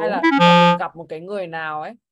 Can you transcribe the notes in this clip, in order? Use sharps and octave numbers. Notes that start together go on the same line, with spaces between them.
E4
C#4
F3